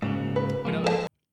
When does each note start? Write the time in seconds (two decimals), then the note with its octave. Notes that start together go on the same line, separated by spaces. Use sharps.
0.02 G#2 C#3 A#3 F#4
0.36 B4
0.65 F3 G#3 A#3
0.84 A4 A#4 A5